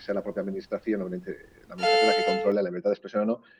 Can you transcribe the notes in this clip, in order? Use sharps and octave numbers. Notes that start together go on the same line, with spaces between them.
A4 F5